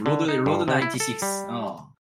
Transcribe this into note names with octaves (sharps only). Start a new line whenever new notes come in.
D3
D#4
G2
C3
E4
A4
G3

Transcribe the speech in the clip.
Road, Road 96. 어.